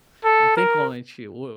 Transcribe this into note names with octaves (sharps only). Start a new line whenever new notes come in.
A4
A#4